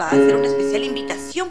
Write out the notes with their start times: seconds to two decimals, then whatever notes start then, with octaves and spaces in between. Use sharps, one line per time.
0.12 C#3
0.30 C#3